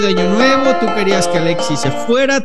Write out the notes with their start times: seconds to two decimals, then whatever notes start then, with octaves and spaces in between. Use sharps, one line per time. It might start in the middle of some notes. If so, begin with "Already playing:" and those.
Already playing: A4
0.17 F3
0.40 C4
0.65 F4
0.87 A4
1.11 F3
1.36 C5
1.59 A#3
1.83 D4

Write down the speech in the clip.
de año nuevo. Tú querías que Alexis se fuera,